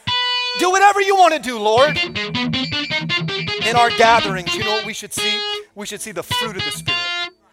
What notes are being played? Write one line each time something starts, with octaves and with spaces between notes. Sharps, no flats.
B4
G4
F4
G#3
B3
C4
D4
D#4
F4
G4
G#4
F4
G#4
G#4
D4
D#4
F4
G4
G#4
B4
G#4
F4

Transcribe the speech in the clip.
Do whatever you want to do, Lord in our gatherings, you know what we should see? We should see the fruit of the Spirit